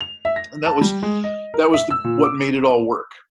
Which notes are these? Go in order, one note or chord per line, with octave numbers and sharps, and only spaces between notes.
F7
E5
A#6
A5
G3
G#3
D#5
A#4
E5
E6
A#2
D6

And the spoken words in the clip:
And that was that was the what made it all work,